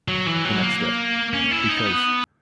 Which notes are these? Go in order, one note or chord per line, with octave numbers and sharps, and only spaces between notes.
F#3
E3
F#3
A#3
C#4
E4
D#4
B3